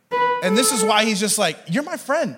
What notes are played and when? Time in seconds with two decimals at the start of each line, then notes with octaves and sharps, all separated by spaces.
0.12 B4
0.46 A4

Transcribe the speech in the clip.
And this is why he's just like, You're my friend.